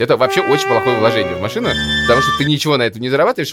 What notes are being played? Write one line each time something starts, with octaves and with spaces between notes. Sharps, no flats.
G4
B2 C#5
D2 G6 A6
D6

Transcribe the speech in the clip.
Это вообще очень плохое вложение в машину, потому что ты ничего на это не зарабатываешь,